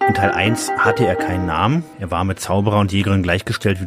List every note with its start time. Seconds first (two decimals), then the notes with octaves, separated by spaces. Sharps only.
0.01 G4
0.23 F4
0.46 D#4
0.68 G4
0.85 A#4
1.02 G4
1.19 D#4